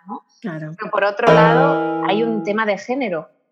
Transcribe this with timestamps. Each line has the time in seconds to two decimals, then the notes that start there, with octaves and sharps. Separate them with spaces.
1.27 E3 A#4 D#5